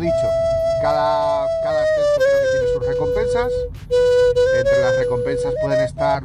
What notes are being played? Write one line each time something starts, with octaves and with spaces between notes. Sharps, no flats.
E5
D#5
D5
C5
C#5
C5
B4
B4
B4
B4
C5
C#5
C5
B4
D#5
D#5
E5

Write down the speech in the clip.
dicho, cada, cada ascenso creo que tiene sus recompensas. Entre las recompensas pueden estar